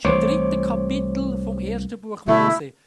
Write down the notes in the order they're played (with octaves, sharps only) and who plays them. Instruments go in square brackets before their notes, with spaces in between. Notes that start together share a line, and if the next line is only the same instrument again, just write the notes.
[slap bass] C2 E3 A3 [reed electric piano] C5 C#5 D6
[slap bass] B2 D3 [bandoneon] A3 [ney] E4